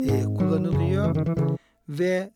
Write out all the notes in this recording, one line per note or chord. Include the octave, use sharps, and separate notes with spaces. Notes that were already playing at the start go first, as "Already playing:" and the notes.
Already playing: C4
G#2
F#3
F#2 C#3
E3
D#3
E3
C#3 E3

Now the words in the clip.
e, kullanılıyor ve